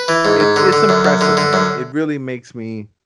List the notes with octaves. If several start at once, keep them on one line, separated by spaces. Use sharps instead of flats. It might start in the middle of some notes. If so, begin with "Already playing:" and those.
Already playing: B4
E3
G#2
G#2
D3
D3
F#2
F#2
D3
D3
F#2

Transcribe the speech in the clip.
It's it's impressive man. It really makes me